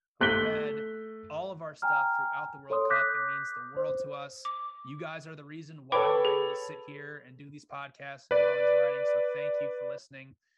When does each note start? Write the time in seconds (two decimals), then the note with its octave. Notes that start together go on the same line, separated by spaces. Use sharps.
0.20 A3 F#6 B6 G7
1.82 G5 G#5 A#5 F6
2.70 A4 C#5 C6 D#6
2.90 D6 D#6 F#6 G6 A#6 B6
3.77 C5
4.45 D6
5.92 A4 B4 C#5 G5 B5 D6
6.25 G#4
8.31 B4 D5